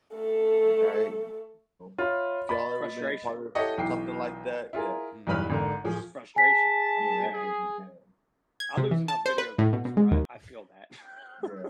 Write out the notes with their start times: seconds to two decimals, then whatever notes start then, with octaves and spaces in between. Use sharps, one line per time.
0.14 A3 A4
1.98 F4 C#5 E5 B5
2.49 D#5 B5 A6
3.55 E4 G4 A4 C#5 D#5 F#5
3.78 B1 E3 G5 D6 C7
4.73 E4 F4 G#4 A#4
5.27 B1 E2 G2 B4 B5 F6
5.50 G#1 D3 A#3
5.84 D1 F3 G#4
6.36 G#4 G#5 A5 B6
7.34 G#4
8.60 G#6
8.77 C3
8.91 E3
9.08 A5
9.26 C5
9.38 B4
9.58 A2
9.73 B2
9.85 B2
9.97 G#3
10.11 D#2